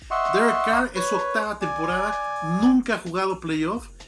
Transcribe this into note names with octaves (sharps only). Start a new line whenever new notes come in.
D#5 E5 F#5 C6 C#6
B4 C#5
D5 G#5